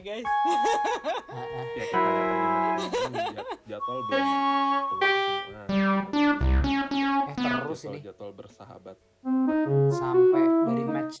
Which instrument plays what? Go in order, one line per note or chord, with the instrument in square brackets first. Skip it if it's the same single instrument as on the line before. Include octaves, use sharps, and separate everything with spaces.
[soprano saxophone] G#5 [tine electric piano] C#6 G#6
[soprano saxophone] A#4
[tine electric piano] F#3 F#5 B5 [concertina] E4 [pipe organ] C5 E5 G#5
[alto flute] C#6
[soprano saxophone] C#4
G4
[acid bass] G3
D4
C2
C#4
C#4
B3
[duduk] C4
D#4
C#3
F4
F#4
E4
A#3
D#4